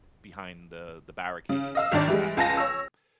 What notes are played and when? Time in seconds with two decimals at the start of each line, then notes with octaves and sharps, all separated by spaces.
1.49 C#3
1.75 D#5 F5 E6
1.92 G#1 D#3 D4 D5
2.08 E3 G3 G#3
2.37 C#2 F4 G#5 A5 A#6
2.57 C#5 E6